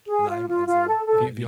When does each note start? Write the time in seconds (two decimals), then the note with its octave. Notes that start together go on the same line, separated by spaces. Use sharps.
0.09 G#4
0.28 F4
0.48 F4
0.67 F4
0.87 A4
1.07 A4